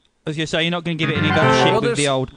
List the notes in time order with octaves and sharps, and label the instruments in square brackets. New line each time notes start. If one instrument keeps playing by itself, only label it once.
[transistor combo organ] C#3 G#3
G2 F3
[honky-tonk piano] F#5 G5 [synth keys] C6 F#6
[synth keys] C3 [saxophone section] A3 C4 [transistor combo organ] G4 [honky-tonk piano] A5
[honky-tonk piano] C#5 F#5 A5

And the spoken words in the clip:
I was going to say you're not going to give it any of that shit Well, with the old.